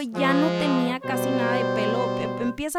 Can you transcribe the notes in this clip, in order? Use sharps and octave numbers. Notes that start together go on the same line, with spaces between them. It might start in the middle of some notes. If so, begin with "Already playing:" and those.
F3 G#3
B2 G3 C5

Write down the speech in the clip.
ya no tenía casi nada de pelo, em, empieza